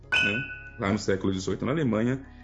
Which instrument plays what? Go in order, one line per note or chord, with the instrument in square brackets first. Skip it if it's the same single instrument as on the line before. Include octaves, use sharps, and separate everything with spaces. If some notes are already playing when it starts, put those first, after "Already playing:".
[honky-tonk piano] F#6 D#7 E7 F#7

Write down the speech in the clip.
né, lá no século XVIII na Alemanha,